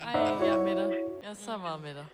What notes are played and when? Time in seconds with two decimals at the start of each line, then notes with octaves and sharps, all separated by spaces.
0.14 D#4 C5 D5 E5 F#5 B5
0.40 E4 F#4 C#5